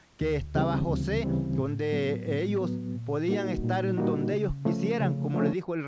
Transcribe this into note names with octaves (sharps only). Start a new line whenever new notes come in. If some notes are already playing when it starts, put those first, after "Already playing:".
D2
C#3 E3 G3 C4
D2
C#3 E3 G3 C4
A2
F#3 B3
A2
F#3 B3
A#2
G3 A#3 D#4 F#4
A#2
G3 A#3 D#4 F#4
C#3
F3 A3 C#4
C#3
F3 A3 C#4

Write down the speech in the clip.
que estaba José, donde ellos podían estar en donde ellos quisieran, como le dijo el